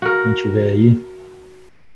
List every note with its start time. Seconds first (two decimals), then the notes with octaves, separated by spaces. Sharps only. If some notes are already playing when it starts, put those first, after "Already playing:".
0.02 F#4 A#4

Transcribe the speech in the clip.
quem tiver aí.